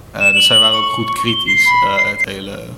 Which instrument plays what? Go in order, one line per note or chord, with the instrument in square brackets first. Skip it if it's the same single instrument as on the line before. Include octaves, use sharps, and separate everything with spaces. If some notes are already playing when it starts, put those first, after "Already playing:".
[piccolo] E7
F#7
C#6
G7
C7
B5
C7